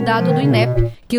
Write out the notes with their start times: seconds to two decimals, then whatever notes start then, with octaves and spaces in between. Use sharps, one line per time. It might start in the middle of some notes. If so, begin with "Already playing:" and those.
Already playing: B2 G#3 C#4 F#4 A#4
0.19 F3
0.29 D#3
0.41 C#3
0.52 A#2
0.62 B2
0.74 A#2